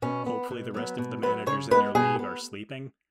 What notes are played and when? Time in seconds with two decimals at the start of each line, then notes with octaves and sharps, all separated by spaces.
0.02 B2 C#4
0.26 B3
0.51 B2
0.74 F#3 B3
0.98 B2
1.23 B3 B4
1.26 F#3
1.46 C#3 C#5
1.71 G#3 B4
1.74 B3
1.95 B2 G#4
2.19 B3